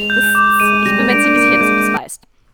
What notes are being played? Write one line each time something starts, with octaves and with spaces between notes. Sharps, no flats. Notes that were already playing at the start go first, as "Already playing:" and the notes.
Already playing: G#3 F7
G6
D6
G#3 D#7
G#3
G3 A#6
A#3
D4 D7
D4
A#3 D7
A#3
G#3 G6